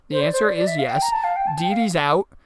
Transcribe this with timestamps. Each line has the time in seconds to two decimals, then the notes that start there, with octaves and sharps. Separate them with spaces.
0.12 C5
0.21 D5
0.32 C5
0.44 D5
0.56 D5
0.67 E5
0.78 F5
0.90 G5
1.02 A#5
1.12 A5
1.24 F5
1.36 G5
1.47 A5
1.58 G5
1.70 F5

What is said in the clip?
The answer is yes. Didi's out.